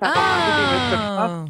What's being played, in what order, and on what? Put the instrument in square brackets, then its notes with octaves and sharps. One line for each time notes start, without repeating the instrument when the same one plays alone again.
[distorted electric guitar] E2 G2 [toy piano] A4 A5 A#5